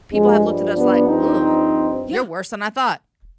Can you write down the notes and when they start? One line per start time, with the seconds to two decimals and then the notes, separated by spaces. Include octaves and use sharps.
0.12 G2 F3 G#3
0.44 G3
0.75 B3 D4
1.07 C4 D#4